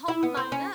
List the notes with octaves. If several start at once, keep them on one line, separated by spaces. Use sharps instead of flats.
E4
B3
C4
C#4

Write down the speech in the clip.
Hauptmann ne?